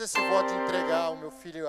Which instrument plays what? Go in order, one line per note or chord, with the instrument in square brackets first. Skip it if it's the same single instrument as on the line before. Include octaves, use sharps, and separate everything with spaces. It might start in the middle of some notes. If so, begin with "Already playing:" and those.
[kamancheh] C4 [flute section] G4 D5 [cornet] A#4 [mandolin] A5 C6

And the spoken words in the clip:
esse voto de entregar o meu filho